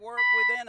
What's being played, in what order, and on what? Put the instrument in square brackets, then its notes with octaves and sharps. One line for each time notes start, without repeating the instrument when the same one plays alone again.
[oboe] B5